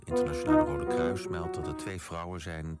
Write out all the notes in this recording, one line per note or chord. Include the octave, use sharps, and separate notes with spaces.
B3 F4
B3
D#4 F4
F4
F#3 B3
F#3
F#3
F#4
D#4